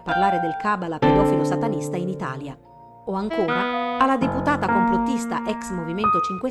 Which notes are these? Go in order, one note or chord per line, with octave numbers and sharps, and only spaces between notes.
F5 G5
D3 C4 A4
E4
B3 D#6 F6 F#6
F5 D#6
F#1
A#3
D#6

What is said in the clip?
parlare del cabala pedofilo satanista in Italia. O ancora alla deputata complottista ex Movimento 5